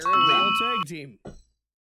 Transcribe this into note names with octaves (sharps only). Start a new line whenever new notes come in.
C#6
E6
F#7
D#7